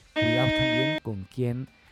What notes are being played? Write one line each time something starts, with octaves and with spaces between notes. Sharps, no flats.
D#4